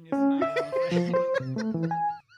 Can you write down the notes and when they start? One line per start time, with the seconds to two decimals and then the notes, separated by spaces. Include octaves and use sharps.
0.12 C#4
0.42 E5
0.72 C5
0.92 F3
1.13 C5
1.40 C3
1.56 A3
1.74 E3
1.91 G#5